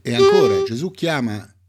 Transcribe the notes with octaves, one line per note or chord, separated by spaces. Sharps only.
G4
G#4
G4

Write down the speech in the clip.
E ancora Gesù chiama